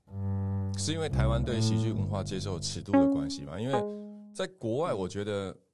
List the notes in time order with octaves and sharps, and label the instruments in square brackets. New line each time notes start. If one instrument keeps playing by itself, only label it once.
[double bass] G2
C2
A2
G1
[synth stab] C#4
G#3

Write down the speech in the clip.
是因为台湾对喜剧文化接受尺度的关系嘛？因为在国外，我觉得、